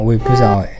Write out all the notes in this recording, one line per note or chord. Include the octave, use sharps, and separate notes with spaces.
G4